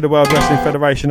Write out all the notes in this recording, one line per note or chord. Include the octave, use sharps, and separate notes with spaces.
G#4
F3
B3
G4